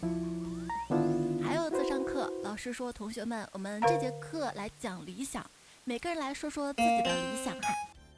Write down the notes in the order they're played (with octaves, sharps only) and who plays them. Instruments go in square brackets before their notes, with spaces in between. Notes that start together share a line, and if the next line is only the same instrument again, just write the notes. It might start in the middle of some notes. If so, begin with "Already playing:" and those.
[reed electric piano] F3 E4
A#5
D3 D#3 B3 D4 E4 F4
E4 F#4 B4 C5
[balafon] D3 A#4 F5 A#5
[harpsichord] A#3
C4 G5
G#5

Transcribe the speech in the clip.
还有一次上课，老师说：“同学们，我们这节课来讲理想，每个人来说说自己的理想哈。”